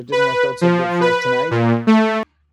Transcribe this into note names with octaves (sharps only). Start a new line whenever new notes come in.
B4
F3
B4
A#2
A3